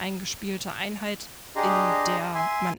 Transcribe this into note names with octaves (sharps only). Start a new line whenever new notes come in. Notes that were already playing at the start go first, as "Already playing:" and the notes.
D4 G4 G#4 D#5 A#5 C6
E5 G#5 C6